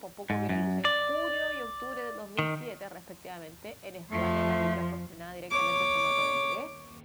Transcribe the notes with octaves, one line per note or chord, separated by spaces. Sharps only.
G#2
F#2
D5
D#3
F2 F3 A3
C#5 D6